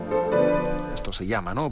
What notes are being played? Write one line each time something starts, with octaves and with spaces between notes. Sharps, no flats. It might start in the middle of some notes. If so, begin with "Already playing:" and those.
Already playing: G2 F3 A3
A4 C5
D3 F3 B3 B4 D5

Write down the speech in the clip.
Esto se llama, ¿no?